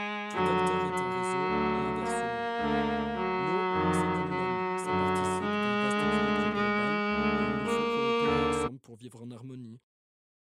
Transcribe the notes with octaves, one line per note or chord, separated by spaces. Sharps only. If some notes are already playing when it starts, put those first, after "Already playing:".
Already playing: G#3
F2 D3 F#3
F#3
D2 D3
A#3
D2 D3
F#3
F2 D#3
F#3
F#2 D3 F#3
G#3
D2 D3
G#3
D2 D3
A#3
D#2 D3